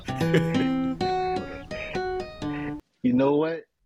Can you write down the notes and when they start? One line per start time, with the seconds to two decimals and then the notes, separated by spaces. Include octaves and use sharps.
0.08 C3
0.21 E3
0.54 C4
1.01 F#4
1.36 C#4
1.71 D#5
1.95 F#4
2.20 D#5
2.42 D3